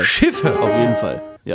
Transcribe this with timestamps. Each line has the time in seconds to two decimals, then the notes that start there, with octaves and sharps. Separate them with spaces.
0.34 G4
0.45 G#3
0.55 G#4
0.66 D#4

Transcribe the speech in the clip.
Schiffe. Auf jeden Fall. Ja.